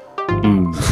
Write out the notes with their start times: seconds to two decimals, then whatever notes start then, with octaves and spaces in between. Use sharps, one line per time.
0.18 G4
0.28 G#1 G#2 F3 F4
0.44 F4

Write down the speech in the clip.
うん。